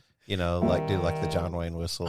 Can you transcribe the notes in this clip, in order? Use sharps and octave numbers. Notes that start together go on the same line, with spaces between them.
C2 D#3 E5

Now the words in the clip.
You know, like do like the John Wayne whistle.